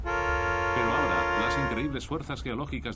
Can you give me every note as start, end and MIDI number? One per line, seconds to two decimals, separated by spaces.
0.06 1.78 65
0.06 1.94 69
0.06 1.94 70
0.06 1.94 73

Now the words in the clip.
Pero ahora, las increíbles fuerzas geológicas